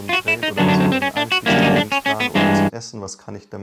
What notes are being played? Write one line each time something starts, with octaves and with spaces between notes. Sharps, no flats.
F4
F#4
E4
D#4
F#2 D3 F#3 D4
D4
C4
C4
C#4
D4
F#4
F#2 D3 G3 A#3 E4
D#4
D4
C#4
C#4
B3
G2 E3 G#3 C4